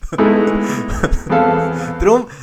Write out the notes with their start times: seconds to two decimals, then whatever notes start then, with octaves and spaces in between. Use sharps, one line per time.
0.18 G#3 A3 B3 D#4 E4 A4
1.30 E2 B3 C4 G#4 A4 F5